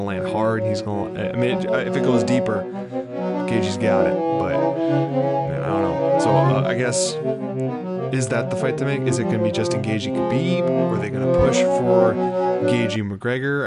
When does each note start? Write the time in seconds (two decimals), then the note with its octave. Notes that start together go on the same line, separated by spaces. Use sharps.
0.08 F#3
0.24 A2
0.40 F#3
0.54 F#3
0.70 A2
0.86 A2
1.01 F#3
1.16 F#3
1.32 F#3
1.47 F#3 G3
1.62 F#3
1.68 A3
1.78 F#3
1.88 A#3
1.93 B2
2.09 F#3 A#3
2.23 F#3 G#3
2.30 A3
2.40 B2
2.50 G3
2.55 B2
2.71 B2 G3
2.86 B2
2.91 C4
3.02 B2
3.12 C#4
3.17 F#3
3.32 F#3 D4
3.48 B2
3.63 B2 D#4
3.79 F#3
3.94 E3 D4
4.10 E3
4.26 C#3
4.41 C#3
4.51 E4
4.56 E3 D#4
4.72 E3
4.87 C#3 D4
5.03 C#3
5.11 C4
5.18 E3 C#4
5.34 C#3
5.49 E3
5.64 E3
5.79 C#3 D#4
5.95 E3
6.07 C#4
6.11 E3 D4
6.24 C#3 D#4
6.33 E4
6.41 C3 F4
6.57 F#3 E4
6.73 C3
6.83 D#4
6.88 F#3
7.03 D#3 A#3
7.19 C3
7.24 A3
7.34 C3 G#3
7.44 G3
7.49 C3
7.65 D#3 B3
7.80 F#3
7.96 C3 A#3
8.11 C3
8.27 C3 A3
8.42 F#3
8.57 D#3 A3
8.73 C3
8.88 C3 G#3
9.04 F3
9.19 F3 G3
9.29 F#3
9.35 F3
9.50 F3 G3
9.66 C3
9.81 C3 G3
9.97 C3
10.12 F3 G#3
10.27 C3
10.43 F3
10.58 C3
10.73 F3 A#3
10.89 C3
10.94 G#3
11.05 C3
11.20 F3
11.35 B2 B3
11.44 A#3
11.51 F#3 B3
11.66 B2 C#4
11.82 F#3
11.97 B2 C4
12.13 F#3 C#4
12.28 F#3
12.38 C#4
12.43 B2
12.59 F#3 D4
12.74 F#3